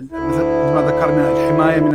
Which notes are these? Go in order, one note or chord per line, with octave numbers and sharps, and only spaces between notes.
D2 E4